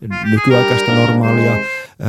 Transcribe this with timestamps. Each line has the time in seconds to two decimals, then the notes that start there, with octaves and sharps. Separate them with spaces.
0.11 F4
0.24 G4
0.37 G#4
0.50 G3 D4 G4 A#4
0.86 G#2 G3 A#3 D4
1.23 C3 D#3 G#3 C5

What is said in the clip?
nykyaikaista normaalia äh,